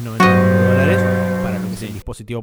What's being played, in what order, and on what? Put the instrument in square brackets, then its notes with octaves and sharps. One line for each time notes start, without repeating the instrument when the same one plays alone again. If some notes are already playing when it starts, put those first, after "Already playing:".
[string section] G2 B2 [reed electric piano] F#3 [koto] F#4 D#5 [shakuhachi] C5